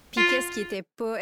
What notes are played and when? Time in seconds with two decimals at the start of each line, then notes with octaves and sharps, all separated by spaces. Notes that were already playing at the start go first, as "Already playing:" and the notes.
0.17 F4